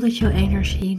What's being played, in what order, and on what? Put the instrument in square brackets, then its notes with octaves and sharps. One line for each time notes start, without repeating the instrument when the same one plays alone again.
[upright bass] D#1 C#2